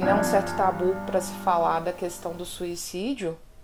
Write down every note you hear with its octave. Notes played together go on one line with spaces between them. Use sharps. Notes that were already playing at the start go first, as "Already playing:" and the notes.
B1 G2 F3 D4 G#6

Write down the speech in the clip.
né, um certo tabu para se falar da questão do suicídio,